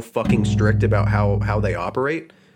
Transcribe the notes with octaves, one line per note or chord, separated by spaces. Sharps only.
B1 G#2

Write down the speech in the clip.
fucking strict about how how they operate.